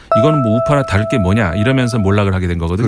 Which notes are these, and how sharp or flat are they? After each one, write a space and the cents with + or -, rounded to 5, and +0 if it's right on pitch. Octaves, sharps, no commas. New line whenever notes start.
E5 +0 E6 +0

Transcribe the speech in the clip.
이거는 뭐 우파나 다를 게 뭐냐 이러면서 몰락을 하게 된 거거든요.